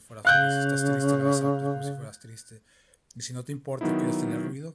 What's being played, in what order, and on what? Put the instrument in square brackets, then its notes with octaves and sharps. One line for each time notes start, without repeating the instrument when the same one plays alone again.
[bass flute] C#3 [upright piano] F5 F#6 G6
[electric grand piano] D#3 F#3 B3 D#4 E4